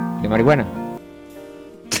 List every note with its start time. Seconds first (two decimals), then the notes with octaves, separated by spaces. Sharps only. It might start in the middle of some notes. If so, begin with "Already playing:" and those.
Already playing: A#2 F3 A#3 G4
0.31 D3 G3 A#3 F4 C5
0.73 D3 A#3 F4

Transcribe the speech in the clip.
¿De marihuana?